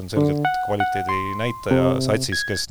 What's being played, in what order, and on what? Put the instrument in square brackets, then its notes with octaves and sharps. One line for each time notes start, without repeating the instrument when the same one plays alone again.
[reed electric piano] D3
F#5
F#5
C6
C3
G#6